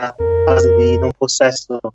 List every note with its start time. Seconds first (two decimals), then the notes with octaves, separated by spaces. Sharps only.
0.20 F2 A#4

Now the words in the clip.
fase di non possesso,